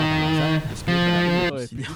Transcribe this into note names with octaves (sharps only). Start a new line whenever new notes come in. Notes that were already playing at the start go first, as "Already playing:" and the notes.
Already playing: D#3
F3